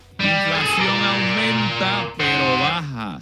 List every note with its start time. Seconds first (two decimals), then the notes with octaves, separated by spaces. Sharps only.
0.20 G3
0.55 G#4 A4
0.79 A#4 D5
2.20 C5 F#5